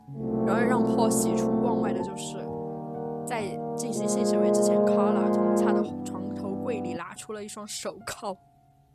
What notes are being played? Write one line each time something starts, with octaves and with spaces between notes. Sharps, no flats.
C2 A#2 F#3 A3 C4
D#3 G3 A#3
A#2 F3 G#3
G2 E3 G3 B3